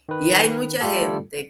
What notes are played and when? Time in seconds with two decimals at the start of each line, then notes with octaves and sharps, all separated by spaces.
0.09 D#3 B4
0.81 G3 A3 F4 G4 A4